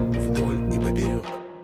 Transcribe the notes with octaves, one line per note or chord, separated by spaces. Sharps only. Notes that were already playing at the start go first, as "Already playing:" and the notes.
Already playing: A#1 A#2 A#3
A#3
A#1 A#2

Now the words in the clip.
вдоль и поперек.